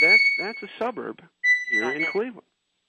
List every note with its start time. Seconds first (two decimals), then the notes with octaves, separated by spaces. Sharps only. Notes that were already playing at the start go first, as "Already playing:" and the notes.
Already playing: C#7
1.44 B6
1.71 B6
1.99 C#7